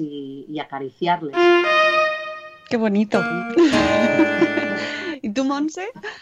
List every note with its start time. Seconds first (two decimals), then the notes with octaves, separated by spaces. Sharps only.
1.35 F4
1.67 D#5
3.14 A#3
3.73 A2 G#3 D4 D#4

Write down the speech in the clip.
y, y acariciarles. Qué bonito. ¿Y tú, Monse?